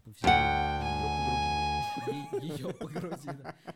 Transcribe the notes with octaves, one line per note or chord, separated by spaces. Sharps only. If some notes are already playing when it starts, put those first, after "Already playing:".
D2 F#5 G5
G#5